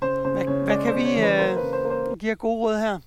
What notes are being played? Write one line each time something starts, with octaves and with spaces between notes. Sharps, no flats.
C#3 C5
C#3 C5
C#3 C#5
G#3 D5
C5
C#3
C#5
E3
B4
A#3 C5
B4
C#3
C5
A#3
C5